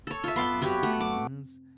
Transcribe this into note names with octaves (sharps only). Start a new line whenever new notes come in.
A4 C#5
F4 E5
B3 C6 D6
B3 F#4 G4 C#5
A3 F#5
D6